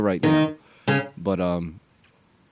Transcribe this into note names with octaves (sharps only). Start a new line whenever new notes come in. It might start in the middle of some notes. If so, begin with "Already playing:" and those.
D#3 D#4
C#3 C#4